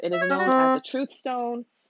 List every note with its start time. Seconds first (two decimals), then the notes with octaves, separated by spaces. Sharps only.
0.13 E5
0.21 C#5
0.30 C#4
0.38 F#4
0.47 C4